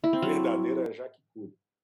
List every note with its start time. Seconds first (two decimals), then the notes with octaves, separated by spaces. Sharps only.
0.04 E4
0.13 C4
0.22 F#3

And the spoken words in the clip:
verdadeira Jaque Cury.